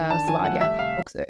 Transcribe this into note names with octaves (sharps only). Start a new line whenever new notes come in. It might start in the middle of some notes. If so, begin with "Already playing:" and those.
Already playing: D#3
D4 A5
F3 G#5
A3 F#5
G3 E5
C3 F5